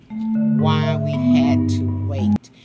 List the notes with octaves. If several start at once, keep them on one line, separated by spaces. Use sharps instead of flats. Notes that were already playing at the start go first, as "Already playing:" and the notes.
A3
D3
G#2
E5
B3
D#4
G2
G2
G#3